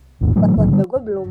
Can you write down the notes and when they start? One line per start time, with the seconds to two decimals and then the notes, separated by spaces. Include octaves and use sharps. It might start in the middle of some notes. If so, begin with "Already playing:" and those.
0.21 G#1 D#2 A2
0.36 A2 E3 F#3 A3
0.57 C2 A2 D#3 F#3
0.69 D3 G3